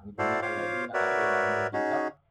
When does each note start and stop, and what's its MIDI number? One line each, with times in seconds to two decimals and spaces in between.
0.19 0.40 64
0.19 0.40 66
0.19 0.40 69
0.19 0.40 72
0.19 0.40 74
0.19 0.40 77
0.42 0.85 65
0.42 0.85 72
0.42 0.85 73
0.42 0.85 77
0.42 0.85 86
0.94 1.67 66
0.94 1.67 70
0.94 1.67 71
0.94 1.67 73
0.94 1.67 74
0.94 1.67 76
1.73 2.08 61
1.73 2.08 63
1.73 2.08 66
1.73 2.08 68